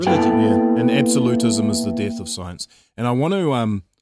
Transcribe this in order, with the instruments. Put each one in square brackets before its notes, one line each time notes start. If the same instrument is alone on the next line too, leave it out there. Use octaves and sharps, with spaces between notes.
[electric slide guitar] A#3 B3 E4 A4 B4 G5